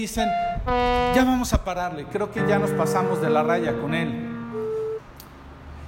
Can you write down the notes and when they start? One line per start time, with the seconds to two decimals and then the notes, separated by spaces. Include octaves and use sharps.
0.19 F5
0.67 B3
2.37 D3 G3 A#4 A6
3.26 A#3
3.89 A#3
4.53 A4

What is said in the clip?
dicen, ya vamos a pararle, creo que ya nos pasamos de la raya con él.